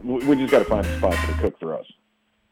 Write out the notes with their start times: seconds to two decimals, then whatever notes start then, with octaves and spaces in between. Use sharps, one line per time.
0.21 D4
0.47 G#4
0.68 D#2 C4
0.83 C5
1.11 G#3